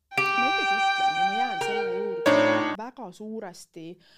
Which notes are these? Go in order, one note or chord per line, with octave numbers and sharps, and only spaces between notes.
G4 G5 D7
A#4
A2 C4 D4 D#4 F4 C#5